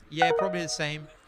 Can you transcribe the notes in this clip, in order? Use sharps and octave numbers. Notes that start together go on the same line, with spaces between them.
F#5
A#4
D#5